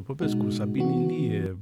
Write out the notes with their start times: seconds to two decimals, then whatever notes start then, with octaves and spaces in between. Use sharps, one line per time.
0.20 B2 G#3 D#4 F#4
0.78 E3 B3 F#4